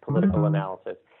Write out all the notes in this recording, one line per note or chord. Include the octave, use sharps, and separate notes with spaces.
C#3
F3
G3
F2
D#3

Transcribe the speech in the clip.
political analysis.